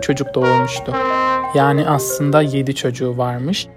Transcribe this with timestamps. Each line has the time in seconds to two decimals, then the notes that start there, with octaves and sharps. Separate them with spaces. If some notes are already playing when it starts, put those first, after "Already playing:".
Already playing: C#5
0.09 G5
0.26 C#5
0.42 A#4 C#6
0.59 C#5
0.76 G5
0.93 C4 A#4
1.10 D#5
1.27 C6
1.44 G5
1.60 A#4
1.77 D#5
1.94 G4
2.10 C5
2.28 G4
2.44 D#5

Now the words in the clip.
çocuk doğurmuştu. Yani aslında 7 çocuğu varmış.